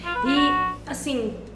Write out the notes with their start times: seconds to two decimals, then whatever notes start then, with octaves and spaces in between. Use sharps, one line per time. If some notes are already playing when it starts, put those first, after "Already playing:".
0.05 F4
0.15 B4
0.25 F4
0.35 F#4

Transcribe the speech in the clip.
E, assim,